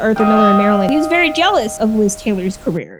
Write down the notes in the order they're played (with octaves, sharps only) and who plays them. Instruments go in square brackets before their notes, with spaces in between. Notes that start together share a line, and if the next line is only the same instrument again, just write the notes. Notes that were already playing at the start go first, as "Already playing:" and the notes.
[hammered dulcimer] D#5 F5 G5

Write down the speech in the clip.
Arthur Miller and Marilyn, he was very jealous of Liz Taylor's career.